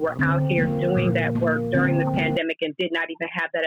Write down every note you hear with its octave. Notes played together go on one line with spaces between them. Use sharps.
D3 C4
F3 A#3
A#2 A#3
A#3
D3 C4
F3 A#3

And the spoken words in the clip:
were out here doing that work during the pandemic and did not even have that